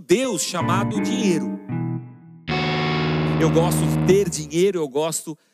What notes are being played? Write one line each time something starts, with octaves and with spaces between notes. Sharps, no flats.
C5
C2 A#2 D4 A4 B5
G3 D4 D#4 F4 G#4 A4
B2 E3
D#2 F#4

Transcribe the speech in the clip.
Deus chamado dinheiro. Eu gosto de ter dinheiro, eu gosto